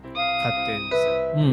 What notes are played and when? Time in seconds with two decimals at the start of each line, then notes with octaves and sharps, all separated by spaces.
0.17 F5 D#6
0.92 B4 E5